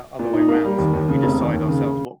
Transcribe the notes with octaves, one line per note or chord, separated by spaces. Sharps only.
A#2
D#4
A#3
G3
D#2
D#2
C#3
F1
D#2
D#2
C#3
C#3